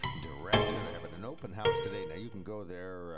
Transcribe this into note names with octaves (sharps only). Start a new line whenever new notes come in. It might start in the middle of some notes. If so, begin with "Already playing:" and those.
B5
G#2 C5 G#5 D6
A#4